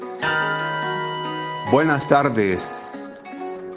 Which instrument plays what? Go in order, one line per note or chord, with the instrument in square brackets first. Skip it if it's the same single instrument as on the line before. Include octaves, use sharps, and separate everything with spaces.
[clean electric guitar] D#3 [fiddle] B5 [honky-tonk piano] F6 A6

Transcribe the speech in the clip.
Buenas tardes,